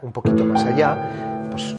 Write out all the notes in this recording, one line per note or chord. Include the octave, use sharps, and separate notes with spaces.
A2 E3
G5
G5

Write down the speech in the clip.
un poquito más allá, pues